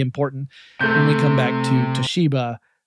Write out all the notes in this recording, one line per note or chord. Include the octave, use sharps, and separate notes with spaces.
C3 A3 G6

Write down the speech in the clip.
important when we come back to Toshiba,